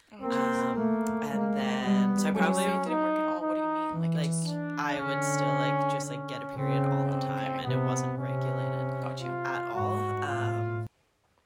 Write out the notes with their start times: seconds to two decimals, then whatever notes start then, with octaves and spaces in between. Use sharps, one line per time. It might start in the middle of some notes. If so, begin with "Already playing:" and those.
0.22 A#3 C4
0.75 A3 A#3
1.28 G#3 A#3
1.81 G3 B3
2.34 F#3 C#4
2.87 D#4
3.41 D#4
3.93 E3
4.45 D4
4.98 D3 C#4
6.05 C#4
6.57 C#3 C4
7.10 C4
7.63 C3 B3
8.16 C3 C#4
9.22 F4
9.75 G#2 F#4
10.27 A2 F4